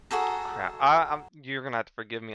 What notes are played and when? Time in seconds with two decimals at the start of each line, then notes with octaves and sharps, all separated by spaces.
0.11 F#4 G#4 A4 A#5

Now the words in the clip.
crap, I, I'm you're gonna have to forgive me.